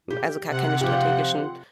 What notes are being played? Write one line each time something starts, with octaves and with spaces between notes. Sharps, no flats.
G4
C3 F#5
F3 G4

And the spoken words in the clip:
also gar keine strategischen